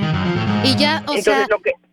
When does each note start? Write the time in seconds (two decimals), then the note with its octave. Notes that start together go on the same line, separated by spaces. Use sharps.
0.02 D#3
0.13 F#2
0.25 F3
0.36 A2
0.47 G#2